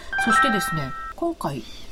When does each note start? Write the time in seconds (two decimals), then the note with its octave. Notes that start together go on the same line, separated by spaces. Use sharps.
0.13 G6
0.18 G5
0.24 G6
0.30 E6
0.36 A#6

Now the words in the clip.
そしてですね、今回、